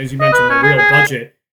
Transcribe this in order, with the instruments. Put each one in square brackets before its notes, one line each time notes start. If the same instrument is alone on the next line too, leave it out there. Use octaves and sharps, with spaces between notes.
[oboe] D#5
B4
C#4
G#4
G#4
G#4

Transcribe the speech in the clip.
as you mentioned, the real budget